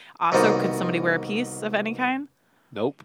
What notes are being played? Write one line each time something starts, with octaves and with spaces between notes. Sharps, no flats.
C2 B2 D#3 A#3 C5 D5